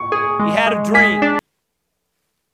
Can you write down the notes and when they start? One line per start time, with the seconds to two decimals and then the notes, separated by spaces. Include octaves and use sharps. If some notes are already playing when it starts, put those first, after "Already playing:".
Already playing: C#6
0.12 G#4
0.40 G#3
0.66 G#3
0.94 G#4 B6
1.22 D4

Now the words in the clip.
He had a dream.